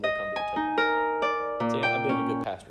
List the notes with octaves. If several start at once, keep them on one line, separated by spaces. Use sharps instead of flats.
D#5
G#5
D#4
A#4
D5
A#2
G5
C#4